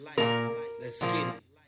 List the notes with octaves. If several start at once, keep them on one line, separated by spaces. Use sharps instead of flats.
A#2 F3 A#3 A#4
A#2 F3 A#3